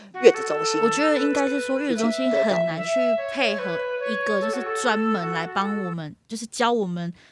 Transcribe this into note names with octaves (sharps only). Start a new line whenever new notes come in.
F#4
A4
B4
E5
E5
C#5
C#5
B4
C#5
A4
F#4
A4
F#4
A4